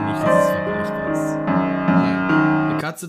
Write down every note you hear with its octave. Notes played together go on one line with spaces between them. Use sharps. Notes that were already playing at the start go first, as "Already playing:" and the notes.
Already playing: F#2 D#3
D#5
F#2 C5 D5
G#3
D#3
F#2
F#2
D#3